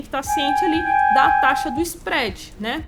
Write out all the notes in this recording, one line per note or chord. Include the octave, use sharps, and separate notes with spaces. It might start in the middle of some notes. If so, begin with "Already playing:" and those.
G5 G#5